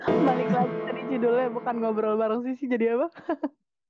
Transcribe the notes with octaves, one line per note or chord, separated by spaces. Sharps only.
E3 F3 G#3 A3 B3 D#4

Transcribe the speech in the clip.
Balik lagi tadi judulnya bukan ngobrol bareng Sisi jadi apa?